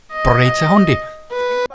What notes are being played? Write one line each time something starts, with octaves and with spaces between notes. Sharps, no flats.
D#5
B4